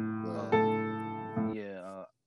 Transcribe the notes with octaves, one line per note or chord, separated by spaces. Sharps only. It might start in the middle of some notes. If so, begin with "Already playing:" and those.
Already playing: A2
A2 A4
A2